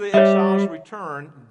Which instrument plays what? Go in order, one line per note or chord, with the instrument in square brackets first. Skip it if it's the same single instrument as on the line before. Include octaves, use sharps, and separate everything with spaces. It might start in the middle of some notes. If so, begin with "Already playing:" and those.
[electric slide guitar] G3 [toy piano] C#5 E5